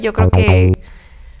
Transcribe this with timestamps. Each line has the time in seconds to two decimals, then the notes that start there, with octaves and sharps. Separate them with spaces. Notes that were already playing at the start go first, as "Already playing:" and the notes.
0.19 F#2
0.33 F#2
0.48 F#2